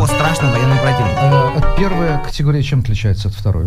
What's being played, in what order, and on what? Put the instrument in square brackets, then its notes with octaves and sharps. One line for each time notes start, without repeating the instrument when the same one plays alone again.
[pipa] D4 [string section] C#5
[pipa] E3
[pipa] C#3 [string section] C#5
[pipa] A#3
[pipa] G3 [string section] D5
[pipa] B3
[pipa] G3 [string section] C#5
[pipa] F#4
[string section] G4 [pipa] B4
[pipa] C#4
[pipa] G3 [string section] A#4
[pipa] E4
D3
F#3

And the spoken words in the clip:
о страшном военном противнике. Э, Первая категория чем отличается от второй?